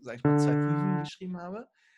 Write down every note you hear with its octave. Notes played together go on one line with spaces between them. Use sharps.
D3